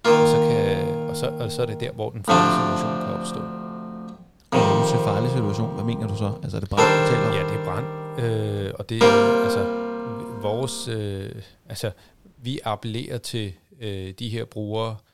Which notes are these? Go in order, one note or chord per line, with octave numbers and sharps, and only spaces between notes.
D#3 A#3 F4
D2 C3 F3 A3 D4
F2 C3 D#3
D#3 G3 D4 A4 C5
C3 G3 A#3 F4 A#4